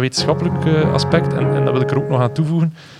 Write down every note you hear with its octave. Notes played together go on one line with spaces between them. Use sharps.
F#2 C#3 F3
F#2 C#3 F3
F#2 C#3 F3
F#2 C#3 F3
C#3 G#3 D#4 G#4